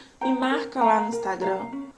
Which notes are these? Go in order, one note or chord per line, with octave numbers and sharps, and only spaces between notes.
C5 G5 A#5
A#4
F5 A#5
A#4
F5 A#5
C#4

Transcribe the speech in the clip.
me marca lá no Instagram.